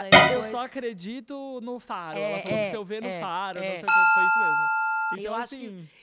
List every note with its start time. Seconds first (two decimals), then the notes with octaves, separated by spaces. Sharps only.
0.13 D#5 F5 F#5 B5
3.88 A5 F6 E7